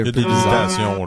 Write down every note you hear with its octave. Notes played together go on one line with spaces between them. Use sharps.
F#3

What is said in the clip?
Il y a peu des bizarre. limitations, là.